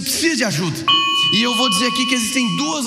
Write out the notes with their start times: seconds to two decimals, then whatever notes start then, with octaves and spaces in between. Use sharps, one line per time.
0.88 C#6 F#7 G7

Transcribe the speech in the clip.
precisa de ajuda. E eu vou dizer aqui que existem duas